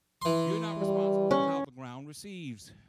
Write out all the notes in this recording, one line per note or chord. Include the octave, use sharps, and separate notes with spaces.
E3 C6
G3
C#4